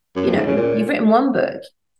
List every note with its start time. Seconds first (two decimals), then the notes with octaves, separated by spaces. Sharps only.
0.16 F#2
0.26 F2
0.36 G#2
0.46 C#3
0.56 A#2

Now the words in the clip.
you know, you've written one book,